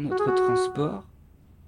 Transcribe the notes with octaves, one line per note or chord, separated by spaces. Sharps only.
F#4
G#4
F#4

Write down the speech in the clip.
notre transport.